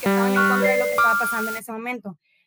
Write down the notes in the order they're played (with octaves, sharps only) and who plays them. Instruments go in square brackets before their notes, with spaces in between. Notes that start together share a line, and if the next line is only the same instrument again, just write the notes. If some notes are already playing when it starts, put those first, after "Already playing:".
[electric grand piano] G3
[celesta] C#6 F6 F#6
B4 D5 C7
[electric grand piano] D6 [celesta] F6